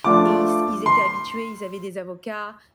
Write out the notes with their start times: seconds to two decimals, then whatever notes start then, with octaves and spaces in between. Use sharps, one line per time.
0.04 F3 A3 D4 F4 D6
0.86 C6